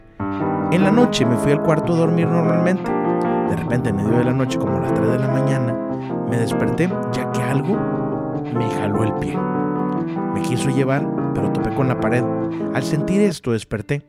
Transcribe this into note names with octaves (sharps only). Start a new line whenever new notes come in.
G2
D#3 G3 B3
G2
D#3 G3 B3
G#3
C#4 E4 A4
G#3
C#4 E4 A4
B2
G#3 C4 D#4 G#4
B2
G#3 C4 D#4 G#4
F3
A#3 D4 G4
F3
A#3 D4 G4
E2
C3 D#3
E2
C3 D#3
C3
E3 A3 C4
C3
E3 A3 C4
G#3
C4 E4
G#3
C4 E4
C3
F3 A#3 D#4
C3
F3 A#3 D#4
B2
G#3 B3
B2
G#3 B3
C3
D#3 G#3 C#4
C3
D#3 G#3 C#4
D3
G3 C4 F4 A4
D3
G3 C4 F4 A4
D3
F#3 B3
D3
F#3 B3
E3
G3 B3
E3
G3 B3
C#3
E3 G3 A#3 D#4
C#3
E3 G3 A#3 D#4
A2
E3 A3 C4
A2
E3 A3 C4
E3
G#3 C#4
E3
G#3 C#4